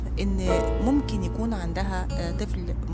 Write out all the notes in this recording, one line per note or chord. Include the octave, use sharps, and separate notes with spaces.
G#3
A1 D2 C#4 E4 A#4 E5
A#2
C#3 G3 C#4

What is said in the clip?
إن ممكن يكون عندها آه، طفل